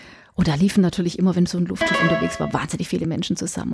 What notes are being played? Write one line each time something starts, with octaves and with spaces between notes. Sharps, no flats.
E4
E5
C#5
E5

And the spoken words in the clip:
Und da liefen natürlich immer, wenn so ein Luftschiff unterwegs war, wahnsinnig viele Menschen zusammen.